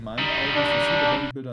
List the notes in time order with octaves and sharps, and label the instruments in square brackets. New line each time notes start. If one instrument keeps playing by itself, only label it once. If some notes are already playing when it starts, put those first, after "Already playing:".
[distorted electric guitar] G3 D#4
[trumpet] D4